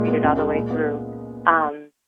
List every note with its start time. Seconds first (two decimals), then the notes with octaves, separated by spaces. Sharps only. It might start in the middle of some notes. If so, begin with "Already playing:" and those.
Already playing: A#2 G#3
0.08 B3
0.24 C#2
0.39 G#3
0.54 A#2
0.70 B3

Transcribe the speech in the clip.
read it all the way through. Um,